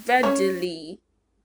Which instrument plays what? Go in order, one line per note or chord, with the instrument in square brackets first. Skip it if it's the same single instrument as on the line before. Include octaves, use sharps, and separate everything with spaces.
[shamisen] C#4 C#5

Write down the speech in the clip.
readily